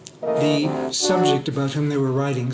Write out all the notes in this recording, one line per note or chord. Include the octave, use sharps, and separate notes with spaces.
C#3 E3 A3 A#3 A#4 D#5
D2 C3
D4 F#4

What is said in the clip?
the subject about whom they were writing.